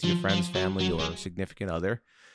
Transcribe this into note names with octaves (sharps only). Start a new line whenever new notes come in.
F3
F3
F#3
F#3
G#3